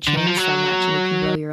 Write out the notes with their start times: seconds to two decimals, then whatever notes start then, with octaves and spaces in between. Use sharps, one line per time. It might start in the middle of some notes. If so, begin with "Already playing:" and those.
0.08 D3
0.17 D#3
0.27 F3
0.37 F#3